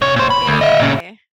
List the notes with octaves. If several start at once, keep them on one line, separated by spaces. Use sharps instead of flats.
C3 C#5
A#2 C5
B5
D2
D#5 E5
A#2 C#3